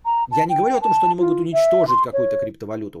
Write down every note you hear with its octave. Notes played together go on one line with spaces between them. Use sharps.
A#5
A5
G5
A5
F4
E5
C6
C#5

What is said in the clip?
я не говорю о том, что они могут уничтожить какую-то криптовалюту.